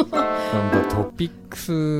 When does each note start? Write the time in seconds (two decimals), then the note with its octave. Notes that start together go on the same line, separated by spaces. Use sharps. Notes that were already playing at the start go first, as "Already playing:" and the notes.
0.14 A3 D#4 G4 C5 F#5 E6
0.72 B3 D4 E4 G4